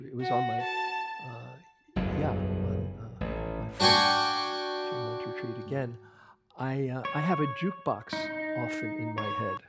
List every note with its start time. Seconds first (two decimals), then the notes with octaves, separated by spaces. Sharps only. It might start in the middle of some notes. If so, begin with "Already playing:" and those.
0.20 F#4
0.60 A5
1.96 F#1 B1 E2 G2
3.21 A1
3.80 D4 F#4 G5 G#5 C#6
7.05 C#5
8.13 D#4
9.18 C#5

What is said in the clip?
It was on my, uh, yeah, on uh, my first three month retreat. Again, I uh, I have a jukebox often in my head.